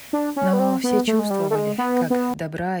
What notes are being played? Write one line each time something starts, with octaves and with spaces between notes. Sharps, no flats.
D4
C#4
B3
C4
B3
A3
G#3
G3
A3
G#3
B3
B3